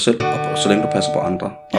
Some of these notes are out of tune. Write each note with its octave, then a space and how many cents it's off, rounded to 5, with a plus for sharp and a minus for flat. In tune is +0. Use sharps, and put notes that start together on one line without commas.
D3 +35 F#4 +0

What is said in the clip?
selv, og så længe du passer på andre, og ja.